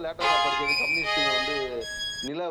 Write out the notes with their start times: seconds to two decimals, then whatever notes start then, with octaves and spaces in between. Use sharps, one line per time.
0.20 F4 G#4
0.64 D7 D#7
1.04 G#4 D#5
1.82 G#6